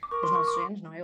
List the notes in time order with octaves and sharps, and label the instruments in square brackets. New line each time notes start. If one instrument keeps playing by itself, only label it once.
[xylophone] D6
[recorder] A#4 [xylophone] C#6
[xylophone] C6
C#6
D6